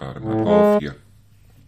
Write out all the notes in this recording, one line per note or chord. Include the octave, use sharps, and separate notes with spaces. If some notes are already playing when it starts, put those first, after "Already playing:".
A2
G#3